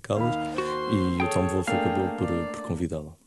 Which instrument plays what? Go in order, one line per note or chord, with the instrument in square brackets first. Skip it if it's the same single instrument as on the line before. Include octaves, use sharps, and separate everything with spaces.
[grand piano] D#2 B5 [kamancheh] D#4 F5
[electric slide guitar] F#4 [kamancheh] C5 C6
[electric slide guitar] G#4 G5 [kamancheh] A4 C#5
[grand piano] A3 A#3 D4 [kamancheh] G#4 G5 [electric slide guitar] F5
[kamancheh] D5